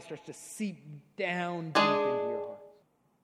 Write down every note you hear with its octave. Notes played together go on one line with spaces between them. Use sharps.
G#3 D4 G#4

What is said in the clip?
starts to seep down deep into your hearts.